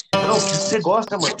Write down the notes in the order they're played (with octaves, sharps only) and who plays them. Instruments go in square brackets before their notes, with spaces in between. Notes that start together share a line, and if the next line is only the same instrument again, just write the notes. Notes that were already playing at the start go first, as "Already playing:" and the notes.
[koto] G3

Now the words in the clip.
Não, o que você gosta, mano?